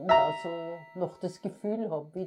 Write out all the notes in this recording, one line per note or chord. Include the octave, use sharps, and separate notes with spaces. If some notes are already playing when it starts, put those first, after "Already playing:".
E5 A#5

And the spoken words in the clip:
und auch so noch das Gefühl habe, wie